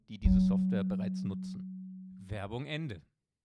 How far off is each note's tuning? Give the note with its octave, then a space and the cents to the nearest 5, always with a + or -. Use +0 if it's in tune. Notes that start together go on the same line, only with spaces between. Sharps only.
F#3 +15